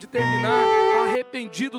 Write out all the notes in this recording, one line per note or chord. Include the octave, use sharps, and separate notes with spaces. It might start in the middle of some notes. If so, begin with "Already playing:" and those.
B2 A#4
G4 A4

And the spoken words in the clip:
de terminar arrependido